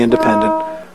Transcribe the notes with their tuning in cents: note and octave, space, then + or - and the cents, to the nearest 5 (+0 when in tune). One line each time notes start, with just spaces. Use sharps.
D#4 +40